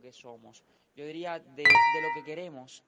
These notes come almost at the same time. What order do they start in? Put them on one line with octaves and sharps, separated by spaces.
B6 D7 A#5